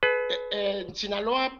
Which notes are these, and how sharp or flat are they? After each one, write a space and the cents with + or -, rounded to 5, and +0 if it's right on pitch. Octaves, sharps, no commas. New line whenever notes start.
G#4 +45 B4 +10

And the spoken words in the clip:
eh, en Sinaloa,